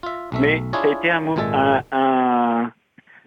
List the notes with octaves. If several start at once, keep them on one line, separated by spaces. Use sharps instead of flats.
F4 E5
B1 A3 E5
D4 E4 F4 G#4 C#5
G#1 A#2 G#3 A4 E5 A5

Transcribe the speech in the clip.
Mais ça a été un un, un